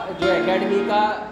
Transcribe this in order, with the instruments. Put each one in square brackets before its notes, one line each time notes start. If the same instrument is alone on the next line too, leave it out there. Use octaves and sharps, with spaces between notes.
[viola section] A#3 D#4 G#4 [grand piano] F4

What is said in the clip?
جو اکیڈمی کا